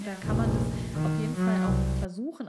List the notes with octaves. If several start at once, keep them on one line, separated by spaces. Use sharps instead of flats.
F1 A#1
D#3
F#3
C2